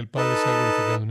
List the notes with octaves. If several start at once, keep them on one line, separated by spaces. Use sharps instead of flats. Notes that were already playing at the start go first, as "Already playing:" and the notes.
D#4 A4 B4 A5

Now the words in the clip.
el Padre sea glorificado en